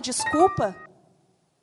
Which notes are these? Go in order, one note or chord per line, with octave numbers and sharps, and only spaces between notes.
A5
A#6
D#6
D6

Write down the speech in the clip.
desculpa?